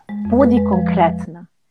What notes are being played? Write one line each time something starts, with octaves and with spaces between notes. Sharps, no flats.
G#3
F2
G#3 B4
G#3
F3
F3